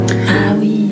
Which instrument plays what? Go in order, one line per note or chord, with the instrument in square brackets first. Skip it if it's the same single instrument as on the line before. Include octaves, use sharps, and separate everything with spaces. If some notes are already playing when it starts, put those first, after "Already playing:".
Already playing: [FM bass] A2 [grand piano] C3 F#3 A#3
[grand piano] D#3 G3 D4 A4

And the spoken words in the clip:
Ah oui.